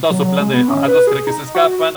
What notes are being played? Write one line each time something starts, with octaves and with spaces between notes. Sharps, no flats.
F#3
F#3
G#3
B3
C#4
B4
G#4
D#4
F#4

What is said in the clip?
todo su plan de Ajá. hazlos creer que se escapan,